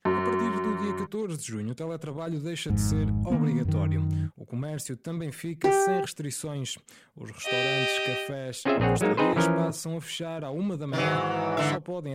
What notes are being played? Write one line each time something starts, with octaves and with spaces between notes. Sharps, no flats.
F#2
G#1 F2 G#2
D#3 F3 A#3 B3
F#2 D#3
G4
G4 D#5
C4 C#4 F4 G#4 C5 E5
A#1 C4 G#4 C#5 F#5
F#3 G#3 A#3 D#4
C4 D#4 G#4 B4 C5
E3 F3 C#4 A#4
G#2 D#3 E3 F#3
D3 E5